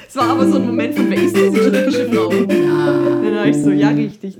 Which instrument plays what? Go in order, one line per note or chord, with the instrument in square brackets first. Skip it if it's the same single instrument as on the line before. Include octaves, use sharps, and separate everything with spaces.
[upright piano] A2 [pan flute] E4
[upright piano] G3
A2
D4
[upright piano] G3 [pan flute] E4
[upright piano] A2 [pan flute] F4
[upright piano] G3 [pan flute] G4
[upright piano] G3 [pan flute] A4
[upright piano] D4 [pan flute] C5
[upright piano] A2 [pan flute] B4
[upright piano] A2 [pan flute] A4
[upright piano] G3 [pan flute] G4
[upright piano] D4 [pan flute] F4
[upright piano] A2
D4
D4
A3
D3
D3
D3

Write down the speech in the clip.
Es war aber so ein Moment von, wer ist diese türkische Frau? Na. Dann war ich so, ja, richtig.